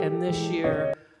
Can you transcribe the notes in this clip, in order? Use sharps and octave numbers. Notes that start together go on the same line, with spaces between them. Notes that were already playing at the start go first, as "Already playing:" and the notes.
Already playing: G4 A4
E3 G#3
C#3 C#5 D#5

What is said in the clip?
And this year,